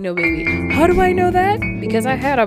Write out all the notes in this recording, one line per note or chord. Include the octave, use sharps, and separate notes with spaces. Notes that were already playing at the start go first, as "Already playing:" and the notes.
C#7
E3 C7 D7
F2 C7 D7
G2 C#7 D#7
G2
A2
A2
F#3 C#7 D#7
A3
D2